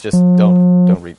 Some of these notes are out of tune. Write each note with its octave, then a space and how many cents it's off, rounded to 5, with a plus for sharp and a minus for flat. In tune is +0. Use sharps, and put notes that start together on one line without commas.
F3 +45